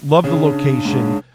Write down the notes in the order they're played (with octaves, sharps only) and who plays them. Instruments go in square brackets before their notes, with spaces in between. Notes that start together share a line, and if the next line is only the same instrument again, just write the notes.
[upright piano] C#3 [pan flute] D4
[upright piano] G#2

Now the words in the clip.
Love the location.